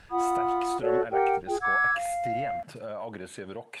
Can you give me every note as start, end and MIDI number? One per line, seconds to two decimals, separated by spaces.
0.11 0.81 65
0.11 0.81 78
0.11 0.81 83
0.11 0.81 87
0.81 1.01 66
0.81 1.01 69
0.81 1.01 73
0.81 1.01 74
1.11 1.36 67
1.11 1.36 70
1.11 1.36 78
1.11 1.36 79
1.47 1.56 65
1.47 1.56 68
1.47 1.56 79
1.61 1.94 78
1.61 1.94 86
1.61 1.94 88
1.61 1.94 92
1.95 2.61 77